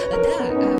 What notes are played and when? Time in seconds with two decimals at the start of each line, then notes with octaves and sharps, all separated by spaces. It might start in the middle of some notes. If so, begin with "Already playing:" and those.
Already playing: B4 C#5
0.13 A#4
0.40 B3
0.49 D#4
0.56 C#4